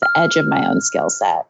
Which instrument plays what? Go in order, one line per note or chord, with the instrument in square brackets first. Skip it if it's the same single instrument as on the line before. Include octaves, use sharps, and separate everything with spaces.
[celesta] F6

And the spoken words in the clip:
the edge of my own skill set.